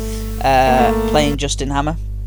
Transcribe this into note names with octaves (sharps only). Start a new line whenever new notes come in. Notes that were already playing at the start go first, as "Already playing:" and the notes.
Already playing: A3
A#3
A3